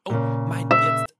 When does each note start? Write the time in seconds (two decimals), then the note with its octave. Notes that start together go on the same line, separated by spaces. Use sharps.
0.09 A#2 C#3
0.71 E5